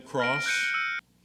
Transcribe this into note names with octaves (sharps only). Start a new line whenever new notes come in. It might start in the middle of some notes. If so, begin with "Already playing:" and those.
F6 A#6 D7
F#6 G6 C#7 D#7
C#7
E6 C#7 D#7